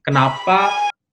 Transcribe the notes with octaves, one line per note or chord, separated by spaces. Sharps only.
B5
G#5